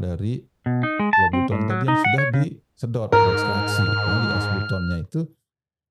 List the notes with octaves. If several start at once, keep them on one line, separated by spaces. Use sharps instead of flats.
B2
D#4
G#3
A5
C4
A2
F#3
D#4
F#5
C#5
C#3
G#2 A#4 F6